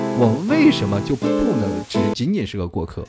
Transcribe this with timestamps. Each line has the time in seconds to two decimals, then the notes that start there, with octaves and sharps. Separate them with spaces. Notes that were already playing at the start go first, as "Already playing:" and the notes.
Already playing: C3 G#3 C4 E4 A4
0.49 C3 E3 A3
1.22 G#3 D4 A4 C5
1.94 G#3 B3 E4 A4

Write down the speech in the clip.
我们为什么就不能只仅仅是个过客？